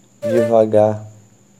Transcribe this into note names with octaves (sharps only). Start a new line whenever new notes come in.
D5
C5
D5